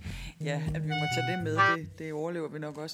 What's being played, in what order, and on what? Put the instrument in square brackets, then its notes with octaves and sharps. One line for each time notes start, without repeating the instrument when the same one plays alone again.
[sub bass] F1
D#3
[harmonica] F#5
[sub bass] B2
A2
[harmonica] G3 G4 D5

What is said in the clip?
Ja, at vi må tage det med, det, det overlever vi nok også.